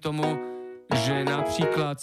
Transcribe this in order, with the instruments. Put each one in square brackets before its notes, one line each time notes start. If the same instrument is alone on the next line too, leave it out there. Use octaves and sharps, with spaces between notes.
[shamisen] B3 D#4 [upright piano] F#4
[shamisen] A#3 C#4 [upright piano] E4
[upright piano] G#4
F#4
[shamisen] A#3
[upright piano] E4 G#4
[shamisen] G#3 [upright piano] F#4 A#4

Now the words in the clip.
tomu, že napríklad